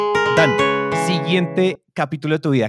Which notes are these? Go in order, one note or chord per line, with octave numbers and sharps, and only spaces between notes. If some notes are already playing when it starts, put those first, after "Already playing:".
Already playing: G#3
A#4
G#3
B4
C#3 C#5
E3